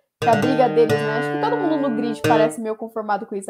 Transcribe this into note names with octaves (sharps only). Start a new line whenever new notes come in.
D#3
D3
D#3
D3
D#3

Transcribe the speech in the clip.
que a briga deles, né? Acho que todo mundo no grid parece meio conformado com isso.